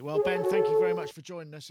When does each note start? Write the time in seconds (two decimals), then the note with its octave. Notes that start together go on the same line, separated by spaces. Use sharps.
0.15 G#4
0.24 C#5
0.33 A4
0.42 F#4
0.52 A4